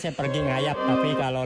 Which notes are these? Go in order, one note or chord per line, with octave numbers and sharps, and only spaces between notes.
D#3 C5 C#5
G3 C4 A#4 C5 D5 D#5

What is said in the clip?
saya pergi ngayap tapi kalau